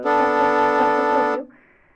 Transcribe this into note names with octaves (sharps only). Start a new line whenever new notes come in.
B3 D4 A4